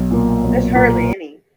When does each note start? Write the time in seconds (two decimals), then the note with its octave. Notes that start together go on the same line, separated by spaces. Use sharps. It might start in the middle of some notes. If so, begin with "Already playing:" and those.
Already playing: B1
0.11 A#2 A#3
0.44 B1
0.75 A#2 A#3